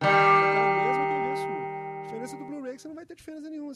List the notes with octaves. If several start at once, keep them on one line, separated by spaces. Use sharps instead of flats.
D#3 G3